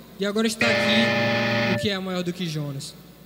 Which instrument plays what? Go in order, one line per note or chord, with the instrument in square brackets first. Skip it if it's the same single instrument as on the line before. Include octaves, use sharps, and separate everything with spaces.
[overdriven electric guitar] A#2 G#3 [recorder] D5